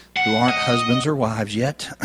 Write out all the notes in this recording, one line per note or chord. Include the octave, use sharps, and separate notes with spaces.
F#5
D#5